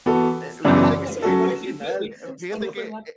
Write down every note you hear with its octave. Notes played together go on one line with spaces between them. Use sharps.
E3 B3 F#4 A4
F#2 C#3 E3 B3 D4
F#3 C#4 F#4 A4